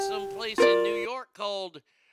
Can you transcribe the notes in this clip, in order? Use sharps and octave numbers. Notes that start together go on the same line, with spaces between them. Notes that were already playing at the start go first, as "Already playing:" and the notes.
Already playing: G4
F4 A#4 D5